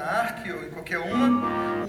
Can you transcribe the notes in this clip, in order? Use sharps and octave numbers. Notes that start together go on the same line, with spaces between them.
G#2 B3 C#4 D6
D#2 D#3 F4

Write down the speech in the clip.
ARC, ou em qualquer uma, o